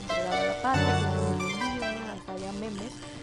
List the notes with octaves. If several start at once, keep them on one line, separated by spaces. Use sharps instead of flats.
C5 E5
D5 F#5
F#2 D3 F#3 F#5 A5
D6
C6
G5 B5
E5 G5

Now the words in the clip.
entregado a la patria, que la habíamos vendido, ¿no? Hasta había memes